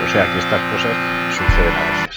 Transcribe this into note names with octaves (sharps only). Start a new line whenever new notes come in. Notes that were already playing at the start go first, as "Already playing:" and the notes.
Already playing: A#2 F3 C4 F4
F5
E2 E3 G3 D4 F4
E5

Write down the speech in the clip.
O sea que estas cosas suceden a veces.